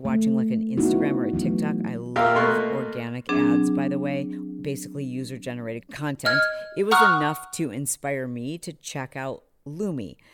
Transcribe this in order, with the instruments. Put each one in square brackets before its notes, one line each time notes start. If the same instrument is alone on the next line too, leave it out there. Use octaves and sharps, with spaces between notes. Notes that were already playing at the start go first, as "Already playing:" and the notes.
[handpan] A3
B3 C#4 D#4 E4 F#4
E3 F#3 A3 B3
[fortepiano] A#3 F4 G4 A#4 E5 F5
B2 A3 A#3 C6 C#6 F#6
[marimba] F#3 C4 D4 G#4
[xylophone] D#5 F6 G#6
F#5 A#5 C#6 D#6 F6 F#6